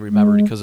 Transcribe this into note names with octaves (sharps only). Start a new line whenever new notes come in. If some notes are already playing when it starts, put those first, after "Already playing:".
G#3